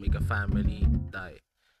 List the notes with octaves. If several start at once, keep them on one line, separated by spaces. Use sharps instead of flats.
E2 D3
F#2
C2 G#3
F#3 D#4
C#2 A#3
F2